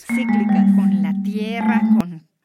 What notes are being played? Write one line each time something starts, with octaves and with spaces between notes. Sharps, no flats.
A#3
G#3
G3
A3
G#3